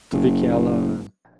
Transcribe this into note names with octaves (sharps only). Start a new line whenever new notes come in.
F#1